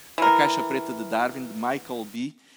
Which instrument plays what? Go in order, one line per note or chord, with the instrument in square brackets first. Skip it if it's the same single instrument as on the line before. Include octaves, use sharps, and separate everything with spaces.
[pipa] E3 A#4